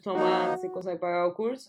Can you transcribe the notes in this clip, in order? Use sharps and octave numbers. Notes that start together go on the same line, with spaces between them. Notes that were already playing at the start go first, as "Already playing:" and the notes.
F3 A#3 D#4 F#4